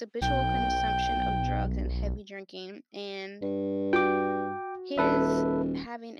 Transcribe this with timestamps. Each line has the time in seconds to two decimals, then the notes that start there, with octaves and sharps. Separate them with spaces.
0.21 B1 G5
3.42 G2
3.93 F#4 G5 D6
4.98 D#1 A4 B4 E5